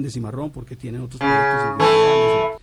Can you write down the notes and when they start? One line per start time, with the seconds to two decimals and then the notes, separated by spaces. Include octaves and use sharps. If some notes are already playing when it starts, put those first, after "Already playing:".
1.21 C#3
1.80 E3 A3 E4 A4